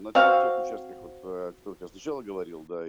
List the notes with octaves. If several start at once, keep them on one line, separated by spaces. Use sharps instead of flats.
C4 F#4 F5